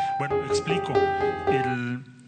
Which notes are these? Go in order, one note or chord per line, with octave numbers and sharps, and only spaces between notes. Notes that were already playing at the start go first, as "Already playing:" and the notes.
Already playing: G5
G#4
G#4
G4
G4
G#4
G4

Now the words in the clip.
Bueno, explico. El,